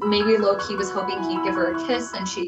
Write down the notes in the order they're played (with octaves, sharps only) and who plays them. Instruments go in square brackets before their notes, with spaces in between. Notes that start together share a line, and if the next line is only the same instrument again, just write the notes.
[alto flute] G#4 [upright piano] B5 E6
[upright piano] E6 G#6
[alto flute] B4 [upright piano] E6 G#6
[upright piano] C#6 F#6
[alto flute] F#4 [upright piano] C#6 F#6
[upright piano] F#5 B5
F#5
[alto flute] E4 [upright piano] G#5
[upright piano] B5 E6
G#6
C#6 F#6
C#6 F#6
C#6 F#6
B5 E6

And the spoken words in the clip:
maybe low key was hoping he'd give her a kiss, and she